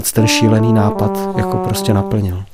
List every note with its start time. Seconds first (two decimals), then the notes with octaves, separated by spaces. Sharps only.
0.17 D4
0.56 A3
0.95 G3
1.33 F#3
1.73 G3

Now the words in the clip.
ten šílený nápad jako prostě naplnil.